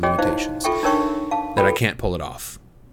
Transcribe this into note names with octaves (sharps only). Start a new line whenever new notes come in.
F#4 G#4 C#5 D#5 G5
D#4 E4 C5 D#5 F5
F4 A4 E5 G5 C#6
D4 D#4 A#4 C#5 G5 C#6
F5 A5
F4 A4 B4 G5 B5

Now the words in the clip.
limitations, that I can't pull it off.